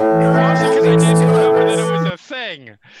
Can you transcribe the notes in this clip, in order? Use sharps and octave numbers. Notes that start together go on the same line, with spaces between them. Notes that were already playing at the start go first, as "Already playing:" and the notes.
Already playing: A2
E3
A2 C4
A2
E3
A2
A2
E3
E3